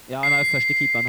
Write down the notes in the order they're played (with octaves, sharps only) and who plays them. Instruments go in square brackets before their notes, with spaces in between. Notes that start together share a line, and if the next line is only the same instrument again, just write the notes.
[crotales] C7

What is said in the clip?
Ja, han er jo førstekeeperen.